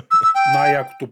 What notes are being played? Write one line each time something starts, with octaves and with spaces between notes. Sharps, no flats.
E6
E6
G5